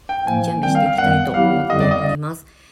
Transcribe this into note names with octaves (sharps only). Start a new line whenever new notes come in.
G5
A2 F3 A#3 G#5
D#3 G3 C4 G5
F5
F5
F#2 D#3 G3 B3 F#5
F#3 B3 E4 G4 F5
F2 D3 G3 D#5
D5
D#5